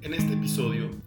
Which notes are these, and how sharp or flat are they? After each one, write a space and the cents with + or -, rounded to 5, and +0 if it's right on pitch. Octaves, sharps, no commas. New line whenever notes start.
D#3 +0 G#3 +0